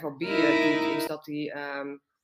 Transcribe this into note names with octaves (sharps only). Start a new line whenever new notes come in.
D#4 E4 A#4